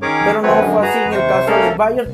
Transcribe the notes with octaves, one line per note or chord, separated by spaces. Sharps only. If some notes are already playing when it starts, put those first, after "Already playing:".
D#3 C#4 G#4 A#4 C#5 D6
F#3 A3 C4 B4 C#5
F#2 D3 G#3
F#4 G#4 B4 A#5
C3 C5 C#6
A3 A#3 C#4 A4 A#4 F5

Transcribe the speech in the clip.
Pero no fue así en el caso del Bayern.